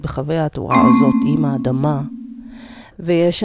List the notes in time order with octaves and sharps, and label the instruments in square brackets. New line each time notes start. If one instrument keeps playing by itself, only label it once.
[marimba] A3 A#3 C4 C#4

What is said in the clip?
בחוויית, וואו, זאת אימא האדמה, ויש